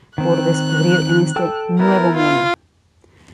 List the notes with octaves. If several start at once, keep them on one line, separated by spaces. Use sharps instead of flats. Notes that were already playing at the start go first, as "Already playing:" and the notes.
D#3 C4 F#6
A4 G5 E6
B3 E4 A#4
F4